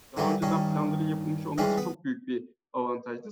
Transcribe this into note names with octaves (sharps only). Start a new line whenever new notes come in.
D3 E3 F#3 G3
G2 D#3 C#4
E3 G3 G#3 C#4
B3